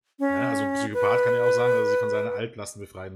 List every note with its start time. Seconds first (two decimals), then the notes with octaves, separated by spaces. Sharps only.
0.19 C#4
0.93 B4